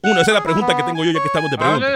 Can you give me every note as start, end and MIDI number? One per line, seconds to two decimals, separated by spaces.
0.04 0.25 78
0.30 0.44 68
0.46 0.59 64
0.61 0.92 59
0.95 1.11 80
1.15 1.35 73
1.36 1.54 80
1.61 1.77 72